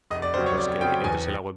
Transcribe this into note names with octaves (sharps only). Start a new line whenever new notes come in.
F1 D#5
D5
D#2 C#3 F#3 C5
C#5
F1 D5
D#2 C#3 F#3 G5
E2 G#5